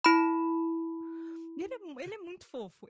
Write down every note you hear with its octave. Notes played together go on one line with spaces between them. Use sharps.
E4 B5